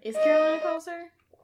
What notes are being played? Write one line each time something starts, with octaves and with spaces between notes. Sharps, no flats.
D#5